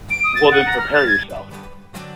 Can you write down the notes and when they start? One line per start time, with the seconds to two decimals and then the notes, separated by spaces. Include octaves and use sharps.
0.10 D7
0.24 D#6
0.35 A6
0.51 F#5
0.66 A#5
0.78 F6
0.93 A6
1.07 G#6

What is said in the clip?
Well, then prepare yourself.